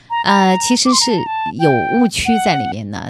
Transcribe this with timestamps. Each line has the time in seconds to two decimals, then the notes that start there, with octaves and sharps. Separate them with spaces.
0.10 A#5
0.27 A#5
0.86 D6
0.93 C6
1.01 A#5
1.10 A5
1.18 A#5
1.26 A5
1.59 G5
2.25 F#5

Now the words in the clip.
呃，其实是有误区在里面的。